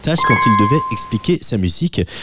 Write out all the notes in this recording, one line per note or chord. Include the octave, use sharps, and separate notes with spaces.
C6
G#6
C#7
C6
G#6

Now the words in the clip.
tâche quand il devait expliquer sa musique,